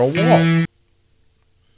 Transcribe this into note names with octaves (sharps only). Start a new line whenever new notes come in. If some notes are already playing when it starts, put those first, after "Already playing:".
E3